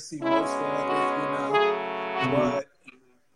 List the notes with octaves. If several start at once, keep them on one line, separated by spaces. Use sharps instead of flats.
B2 G#3 C#4 E4
F#4
C#3 F#3 A3 G#4
F#4